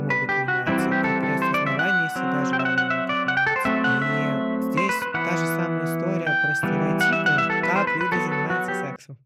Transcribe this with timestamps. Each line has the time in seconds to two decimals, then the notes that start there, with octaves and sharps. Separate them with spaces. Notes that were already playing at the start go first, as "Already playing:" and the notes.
Already playing: D3 G3 B3
0.10 B4
0.29 G4
0.48 F#4
0.67 E3 G3 C4 E4
0.79 F#4
0.92 G4
1.04 A4
1.23 A4
1.42 C5
1.54 D5
1.66 E5
1.79 F#5
2.16 F#3 C4
2.53 G5
2.59 E5
2.65 F#5
2.78 F#5
2.90 E5
3.09 D5
3.28 F#5
3.37 G5
3.47 A4
3.56 C5
3.65 F#3 A3 C4 E5
3.84 F#5
4.02 E5
4.77 C5
4.89 B4
5.02 B4
5.14 E3 B3 F#5
6.27 G5
6.63 E3 G3 B3
7.01 F#5
7.13 E5
7.26 F#5
7.38 E5
7.50 A4
7.63 B4
7.76 C5
7.87 B4
8.01 B4
8.12 F#3 B3 A4
8.31 A4
8.50 F#4
8.68 G4